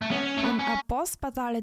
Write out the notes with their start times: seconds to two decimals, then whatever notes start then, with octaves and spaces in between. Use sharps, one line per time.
0.02 A3
0.11 B3 C#4
0.38 A3
0.44 B3
0.59 C#4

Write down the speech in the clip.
Und eine postpartale